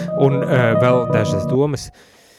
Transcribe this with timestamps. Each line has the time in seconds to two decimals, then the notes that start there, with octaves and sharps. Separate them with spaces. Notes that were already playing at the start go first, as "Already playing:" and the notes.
Already playing: D3 F3 A#3 D5
0.08 D#5
0.31 B4
0.42 D3 F3 A#3 D5
0.59 D#5
0.75 D#5
0.93 D5
1.10 D3 F3 A#3 B4